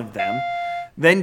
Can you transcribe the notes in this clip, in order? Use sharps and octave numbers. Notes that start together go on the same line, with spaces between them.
F5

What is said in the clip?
of them. Then